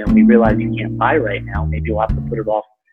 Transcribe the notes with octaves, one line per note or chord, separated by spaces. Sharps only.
A3 C4
A#1 E4
D#2
D2 C#3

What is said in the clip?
and we realize you can't buy right now, maybe we'll have to put it off